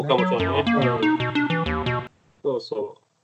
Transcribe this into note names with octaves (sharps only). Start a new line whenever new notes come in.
F#3
F#2
A#3
B2
D#4
B2
D4
E3
D#2
B2